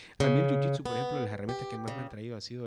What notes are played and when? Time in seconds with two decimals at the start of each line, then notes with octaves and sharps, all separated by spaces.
0.20 C#3
0.85 B3
1.49 G4
1.88 C#3